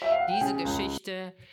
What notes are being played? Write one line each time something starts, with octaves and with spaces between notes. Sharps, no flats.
E5
F5
F#5
G5
C#3 G#5
C#2